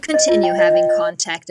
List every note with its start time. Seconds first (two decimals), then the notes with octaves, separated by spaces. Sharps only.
0.14 D#5
0.29 F4
0.43 G5
0.58 D#5
0.75 G5
0.89 D#5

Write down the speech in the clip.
continue having contact.